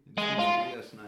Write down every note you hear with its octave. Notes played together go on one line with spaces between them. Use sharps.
G#3
F4